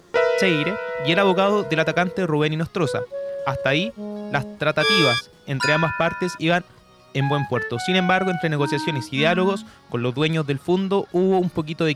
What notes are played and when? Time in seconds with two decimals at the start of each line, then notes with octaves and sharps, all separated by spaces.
0.14 A#4 B4 E5
2.81 B4
3.11 C#5
3.96 G#3
4.80 A4 D6 G#6
5.60 B5 F6 F#6 A6 D#7
7.21 G#5
7.55 A4
7.75 F#5
8.58 D#4
9.14 A3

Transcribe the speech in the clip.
Cheire, y el abogado del atacante Rubén Inostroza. Hasta ahí, las tratativas entre ambas partes iban en buen puerto. Sin embargo, entre negociaciones y diálogos con los dueños del fondo hubo un poquito de